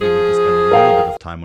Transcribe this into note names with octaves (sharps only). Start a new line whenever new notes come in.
F3 G#4
A#4 F5 G5